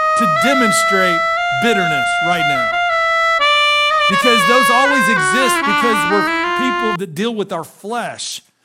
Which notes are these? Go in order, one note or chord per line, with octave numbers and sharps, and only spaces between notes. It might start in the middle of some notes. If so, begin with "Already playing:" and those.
Already playing: D#5
E5
F5
E5
F5
F5
E5
F5
E5
D5
D#5
D5
C#5
D5
C#5
B4
C5
F#4
F4
E4
C#4
D4
C#4
D4
D#4
E4
F4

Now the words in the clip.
to demonstrate bitterness right now? Because those always exist because we're people that deal with our flesh.